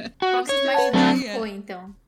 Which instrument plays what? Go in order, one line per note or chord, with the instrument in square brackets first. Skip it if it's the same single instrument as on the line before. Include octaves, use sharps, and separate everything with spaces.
[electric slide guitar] F#4
C#5
[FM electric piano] B4 F#5 A5
[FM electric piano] F#3 C4 [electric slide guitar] A3 D4